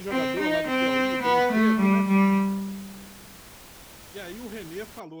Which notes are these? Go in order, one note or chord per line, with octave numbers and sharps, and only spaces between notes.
C4
D#4
C4
B3
A3
G3
G3